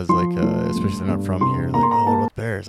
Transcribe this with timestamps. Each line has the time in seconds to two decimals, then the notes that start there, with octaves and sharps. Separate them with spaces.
0.09 F3 C6
0.43 A3
0.75 G2
1.08 G2
1.41 C3 C6
1.74 A#3 A#5
1.83 C6
1.91 A#5
2.07 A#3 A5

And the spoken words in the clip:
Is like, uh, especially if they're not from here. Like, oh, what about bears?